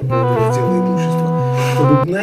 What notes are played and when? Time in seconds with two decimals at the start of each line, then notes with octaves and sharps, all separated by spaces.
0.02 C3
0.10 B2 C4
0.23 B3
0.36 B2 A3
0.49 B3
0.68 F#3
0.97 E3
1.40 C3
1.74 B3
1.83 C4